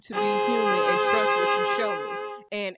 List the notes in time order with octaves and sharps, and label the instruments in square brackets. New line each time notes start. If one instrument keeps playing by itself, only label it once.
[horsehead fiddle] G#4 C5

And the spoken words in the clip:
to be human and trust what you show me. And